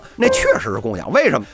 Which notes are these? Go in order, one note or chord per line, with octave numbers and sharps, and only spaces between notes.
C5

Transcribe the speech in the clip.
那确实是共享，为什么？